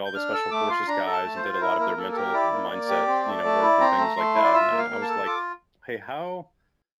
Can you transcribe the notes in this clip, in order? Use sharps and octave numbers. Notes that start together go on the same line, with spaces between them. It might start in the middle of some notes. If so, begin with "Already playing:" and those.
G6
D4 F6
A4 E6
A3 D6
F4 C6
D4 A#5
A4
A5
A3
C5
F4
C5
E4 A#4
A#3 A#4
A#3 A4
A4
G4 A#4
E4 D5
A#3
A#3
G4
C4
A3
A3
E4
C4 A#5
A3
A3 C6
E4
D5
F4 E5
A#3
F5
A#3
A5
A4
F4 D6